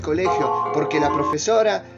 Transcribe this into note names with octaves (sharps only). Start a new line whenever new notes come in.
G#4 B4 F5 F#5 G#5 C6
A5 C6 C#6
G4 G#4 C5 F#5
D#4 G#4 A5 B5
F#4 D5 C6 C#6